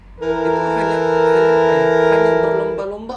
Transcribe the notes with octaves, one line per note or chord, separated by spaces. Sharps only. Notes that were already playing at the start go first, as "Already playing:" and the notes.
E3 A4 A#4